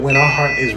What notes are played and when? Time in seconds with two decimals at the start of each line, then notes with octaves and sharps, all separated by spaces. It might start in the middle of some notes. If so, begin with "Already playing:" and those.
0.10 E7
0.13 D#7
0.15 B6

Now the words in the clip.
when our heart is